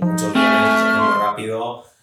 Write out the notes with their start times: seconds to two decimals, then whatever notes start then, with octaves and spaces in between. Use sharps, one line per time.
0.02 F3 D#4
0.35 A3 C4 E5 G#5 C#6 F6
0.99 C6